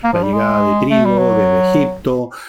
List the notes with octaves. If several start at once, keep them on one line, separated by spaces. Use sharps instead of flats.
A#3
F3
G3
G#3
A3
G3
F#3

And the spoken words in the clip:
la llegada de trigo desde Egipto